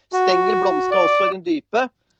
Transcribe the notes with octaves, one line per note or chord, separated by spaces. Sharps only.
F#4
D5